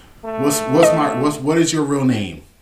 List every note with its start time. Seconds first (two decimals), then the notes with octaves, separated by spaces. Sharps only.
0.25 A3
0.83 D#5